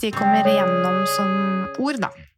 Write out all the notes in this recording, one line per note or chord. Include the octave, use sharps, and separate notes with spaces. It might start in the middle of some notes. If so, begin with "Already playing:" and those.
C#3 G3 C4
G#4 C#5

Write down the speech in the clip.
de kommer igjennom som ord, da,